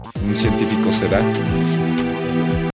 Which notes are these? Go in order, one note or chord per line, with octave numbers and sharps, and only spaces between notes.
A2 A3 G4
E3 B3 G4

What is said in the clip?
un científico será.